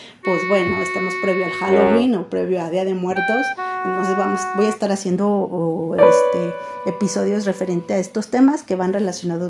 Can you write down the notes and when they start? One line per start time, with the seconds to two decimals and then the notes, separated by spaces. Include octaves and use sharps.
0.25 F#4
1.67 F#2
3.16 G5
3.58 F#4
5.98 B4 C#5 D5